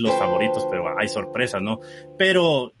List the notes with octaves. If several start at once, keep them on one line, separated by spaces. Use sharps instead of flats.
D2 F3 B4 C5 G5 A5